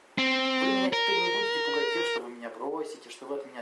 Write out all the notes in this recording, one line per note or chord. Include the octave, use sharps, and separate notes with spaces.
C4
A#4